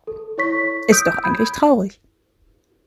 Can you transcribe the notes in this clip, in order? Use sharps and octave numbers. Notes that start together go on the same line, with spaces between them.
A4
E4 C#5 C#6 B6
D#6 E6 G6 D7
B5 G6 G#6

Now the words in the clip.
Ist doch eigentlich traurig.